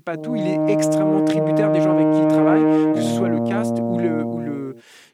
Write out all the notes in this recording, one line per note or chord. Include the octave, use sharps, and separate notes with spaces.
D#3
D#3
A#2